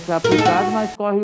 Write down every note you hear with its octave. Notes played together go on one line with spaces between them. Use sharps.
A#4
D#4
A4
F#4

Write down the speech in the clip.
ser aplicados, mas corre